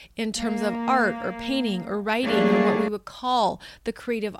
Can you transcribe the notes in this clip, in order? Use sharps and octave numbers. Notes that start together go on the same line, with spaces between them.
A#3
G3 A3 A#3 C#4 D4 G#4